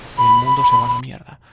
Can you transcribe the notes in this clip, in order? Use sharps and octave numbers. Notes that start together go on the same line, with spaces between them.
B5